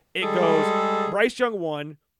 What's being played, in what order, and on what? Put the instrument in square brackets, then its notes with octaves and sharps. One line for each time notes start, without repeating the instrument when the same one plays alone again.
[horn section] G3 G#3 G#4 A4